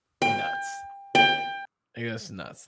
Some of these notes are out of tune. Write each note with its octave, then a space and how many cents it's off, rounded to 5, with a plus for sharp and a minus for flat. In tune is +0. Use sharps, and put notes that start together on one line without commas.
G5 +25
G5 +20